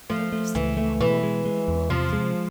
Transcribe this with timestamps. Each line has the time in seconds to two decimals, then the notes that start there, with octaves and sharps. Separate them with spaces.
0.10 F3 A3
0.33 A3
0.55 C#2 E3
0.77 A3
1.00 B2 E3
1.23 G#3
1.45 G#3
1.68 E2
1.90 C3 F3
2.13 G#3